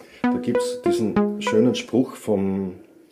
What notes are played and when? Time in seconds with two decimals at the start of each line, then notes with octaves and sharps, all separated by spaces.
0.24 B3
0.55 B4
0.86 F4
1.16 G#3
1.47 B4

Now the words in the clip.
da gibt es diesen schönen Spruch vom,